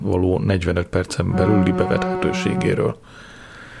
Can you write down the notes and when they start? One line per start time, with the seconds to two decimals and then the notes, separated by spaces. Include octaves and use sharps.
1.33 F#3
1.73 F#3